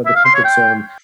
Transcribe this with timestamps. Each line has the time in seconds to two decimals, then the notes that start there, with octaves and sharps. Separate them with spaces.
0.06 E5
0.15 F5
0.25 C6
0.35 C#5
0.44 G5